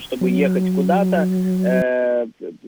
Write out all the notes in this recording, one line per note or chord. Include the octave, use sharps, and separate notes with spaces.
F#3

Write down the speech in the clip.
чтобы ехать куда-то, э,